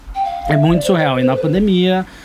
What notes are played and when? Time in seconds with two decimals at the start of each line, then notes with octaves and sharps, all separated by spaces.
0.15 G5
0.25 F5
0.48 E5
0.73 D5
0.84 C5
0.97 C5
1.15 B4
1.20 C5
1.31 A4
1.36 B4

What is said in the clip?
É muito surreal. E na pandemia,